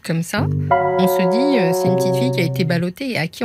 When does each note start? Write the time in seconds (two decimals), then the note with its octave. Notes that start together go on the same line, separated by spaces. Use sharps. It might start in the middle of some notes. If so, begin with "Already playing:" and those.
0.37 G1
0.71 F#3 F5 B5
1.87 C3